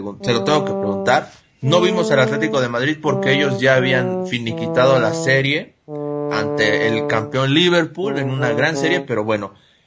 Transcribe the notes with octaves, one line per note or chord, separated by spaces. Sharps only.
G3
A3
G3
F#3
E3
D3
C#3
D3
C#3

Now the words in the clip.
se lo tengo que preguntar. No vimos al Atlético de Madrid porque ellos ya habían finiquitado la serie ante el campeón Liverpool en una gran serie, pero bueno,